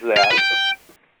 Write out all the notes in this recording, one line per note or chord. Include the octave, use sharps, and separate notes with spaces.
F5
G#5
B4
G5